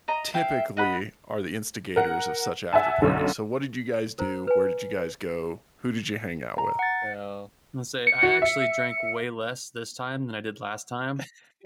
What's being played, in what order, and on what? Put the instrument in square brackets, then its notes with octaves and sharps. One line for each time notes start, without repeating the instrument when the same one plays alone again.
[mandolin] D#5 A#5
E5 F5 G5
D#5 F#5 B5
[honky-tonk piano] A#4 F#5
E5 F#5 G#5 A5
B1 F#2 D3
[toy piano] A#4 C5 A#5
B4 G#5
[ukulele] A#5
[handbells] F#5 A6
[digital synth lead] C#7
[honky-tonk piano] F#4
E5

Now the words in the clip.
typically are the instigators of such after parties. So what did you guys do? Where did you guys go? Who did you hang out with? Well, Let's say I actually drank way less this time than I did last time.